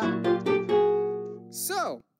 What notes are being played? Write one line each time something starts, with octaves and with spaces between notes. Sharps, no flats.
A#2 F#3 E4 F#4
F4 G4
G4 A4
F#4 G#4